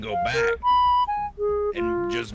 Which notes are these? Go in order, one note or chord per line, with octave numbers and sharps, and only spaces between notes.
F5
A#4
B5
G#5
G#4
F4